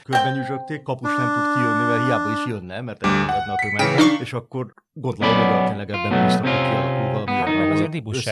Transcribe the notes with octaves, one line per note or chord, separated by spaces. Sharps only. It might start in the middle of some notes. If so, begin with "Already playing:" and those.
C4 G5
D4
D2 G3 D6
F#5
B6 C#7
C#3 E3 G5
D4 D#4 F5 C#6
B1 B2 B3 C#4 D5 B5
F4
B2 F#3 A3 B3
C3 C4 C#4 F4
B3
D#3 D#4